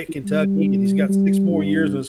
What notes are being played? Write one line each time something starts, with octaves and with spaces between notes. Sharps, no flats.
G3
G3
G2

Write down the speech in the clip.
at Kentucky and he's got six more years in his